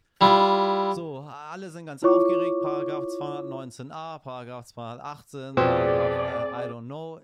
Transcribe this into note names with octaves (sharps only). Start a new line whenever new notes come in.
G3 E4 F4
E4 F4 C#5 C#6 D6
F2 B2 C4 G#4 D5